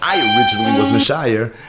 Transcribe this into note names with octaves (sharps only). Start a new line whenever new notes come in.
G5
C#4